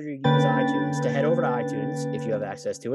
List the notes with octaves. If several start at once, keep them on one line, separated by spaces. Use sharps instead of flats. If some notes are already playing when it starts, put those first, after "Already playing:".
D3 A#3 C#4 B4 G5 A6